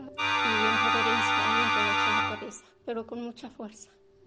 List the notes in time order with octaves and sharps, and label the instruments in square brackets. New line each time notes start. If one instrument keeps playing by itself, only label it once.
[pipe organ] G2 B4 G5 A#5 D6 D#6